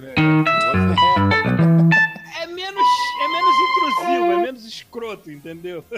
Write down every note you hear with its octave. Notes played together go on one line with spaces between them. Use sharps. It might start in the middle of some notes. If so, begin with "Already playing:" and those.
D#3
E5
F#2
B5
G2
A4
B1
E3
A5
B5
C6
F4